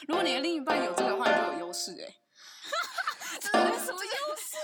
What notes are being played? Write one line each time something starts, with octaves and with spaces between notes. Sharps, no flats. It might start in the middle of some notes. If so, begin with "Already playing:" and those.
F3
F3
G3
D4 F4
D4 F4